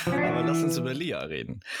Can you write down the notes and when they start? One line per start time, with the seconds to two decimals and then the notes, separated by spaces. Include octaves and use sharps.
0.07 F3
0.12 C#4
0.18 D4
0.23 F#4
0.29 E3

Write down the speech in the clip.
aber lass uns über LIA reden.